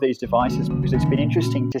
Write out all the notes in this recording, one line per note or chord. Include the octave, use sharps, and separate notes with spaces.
C3 F#3
A3
D#3 A#3 C#4 F#4
F#3
C#3 F3
F#3
D#3 F3 A#3 C#4
C3
A#2 A3
C#4 F#4